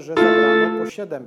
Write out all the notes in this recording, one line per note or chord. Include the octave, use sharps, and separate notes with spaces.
A3 E4 F4 A4